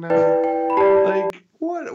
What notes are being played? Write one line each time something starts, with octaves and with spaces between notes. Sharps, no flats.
E4 B4 D5 G5
G5
B5
G4 D5 A5